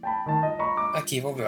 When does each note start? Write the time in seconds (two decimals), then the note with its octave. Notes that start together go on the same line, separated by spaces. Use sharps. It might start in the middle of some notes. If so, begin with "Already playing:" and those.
0.03 G5 A5 B5
0.26 D#3 A5
0.43 D#5
0.59 D#5 A#5 B5 C#6
0.77 D6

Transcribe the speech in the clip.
Aqui, vamos ver.